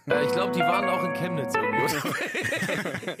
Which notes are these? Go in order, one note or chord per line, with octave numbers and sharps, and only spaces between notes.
A2 F#3 B3 B4
F5
D5
C#5
A4
B4
A4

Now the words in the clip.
Äh, ich glaube, die waren auch in Chemnitz irgendwie, oder?